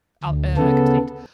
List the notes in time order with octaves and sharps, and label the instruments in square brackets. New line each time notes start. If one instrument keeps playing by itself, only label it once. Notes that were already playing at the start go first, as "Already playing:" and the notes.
[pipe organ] D2
C#3 B3 A4